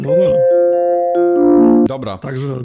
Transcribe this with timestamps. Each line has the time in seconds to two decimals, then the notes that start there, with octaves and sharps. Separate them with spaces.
0.08 C5
0.30 F5
0.51 F4
0.73 F5
0.94 C5
1.15 F4
1.36 D4
1.57 A#3